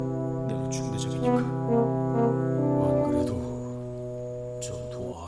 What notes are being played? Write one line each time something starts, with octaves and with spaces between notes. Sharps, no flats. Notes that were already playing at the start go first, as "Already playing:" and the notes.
Already playing: C3 E3
B3
A#3
A#3
D4
B2